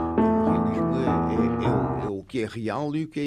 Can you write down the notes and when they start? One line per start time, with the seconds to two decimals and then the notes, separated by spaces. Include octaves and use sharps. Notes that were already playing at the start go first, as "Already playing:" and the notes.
Already playing: E2 E3
0.18 A3
0.47 E2
0.77 E3
1.07 E2
1.36 A#2
1.65 C2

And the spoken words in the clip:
O realismo é, é, é, o, é, o, que é real e o que é